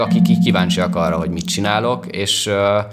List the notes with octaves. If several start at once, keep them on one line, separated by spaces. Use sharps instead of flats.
F3 F#3 A3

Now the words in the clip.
akik kíváncsiak arra, hogy mit csinálok, és,